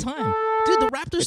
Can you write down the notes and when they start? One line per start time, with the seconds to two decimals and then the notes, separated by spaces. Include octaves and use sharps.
0.19 A4